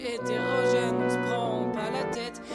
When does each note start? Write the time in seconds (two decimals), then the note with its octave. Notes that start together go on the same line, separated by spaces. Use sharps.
0.18 B2 F#3 B3 B4
0.97 B4
1.36 A4
1.75 E2 D3 G3 B3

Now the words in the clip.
hétérogène, on se prend pas la tête.